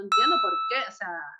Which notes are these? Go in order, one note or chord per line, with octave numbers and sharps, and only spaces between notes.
E6